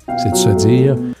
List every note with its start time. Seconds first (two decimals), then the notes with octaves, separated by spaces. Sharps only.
0.08 B2 F5 G5
0.32 F#3
0.55 A3
0.78 B2